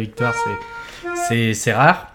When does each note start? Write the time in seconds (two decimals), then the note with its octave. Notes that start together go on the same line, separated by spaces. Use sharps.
0.19 A#4
1.04 F4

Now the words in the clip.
victoire, c'est, c'est, c'est rare.